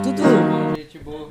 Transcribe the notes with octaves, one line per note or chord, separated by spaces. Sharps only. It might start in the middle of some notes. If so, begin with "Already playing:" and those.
Already playing: G2
D#3 F#3 A#3 D#4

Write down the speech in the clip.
Tudo. Bom, gente boa.